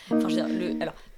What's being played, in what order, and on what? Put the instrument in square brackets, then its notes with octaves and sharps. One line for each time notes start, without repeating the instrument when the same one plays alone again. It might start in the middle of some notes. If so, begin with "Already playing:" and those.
[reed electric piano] A#3 D#4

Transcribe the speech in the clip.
Enfin, je veux dire, le, alors.